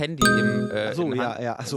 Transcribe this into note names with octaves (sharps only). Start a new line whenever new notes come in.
B2 G#3 D#6 G6